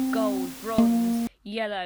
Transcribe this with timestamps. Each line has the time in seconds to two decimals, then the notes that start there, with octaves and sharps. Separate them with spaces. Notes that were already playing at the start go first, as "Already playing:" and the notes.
Already playing: C4
0.78 A#3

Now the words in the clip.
gold, bronze, yellow.